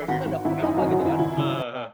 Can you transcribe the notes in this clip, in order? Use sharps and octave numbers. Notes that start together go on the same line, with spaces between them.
G#1 F#4 F#5
G#1
G#1 E4 E5
F#2 D#4 D#5
F#3 F#4
G#1
F#3 F#4
F#2 E4
C#2 E4
C#3